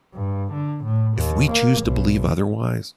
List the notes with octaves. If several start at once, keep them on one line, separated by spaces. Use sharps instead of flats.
G2
D3
A2
D#2
A#3
B1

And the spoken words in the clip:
If we choose to believe otherwise,